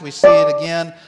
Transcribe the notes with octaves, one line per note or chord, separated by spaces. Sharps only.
D5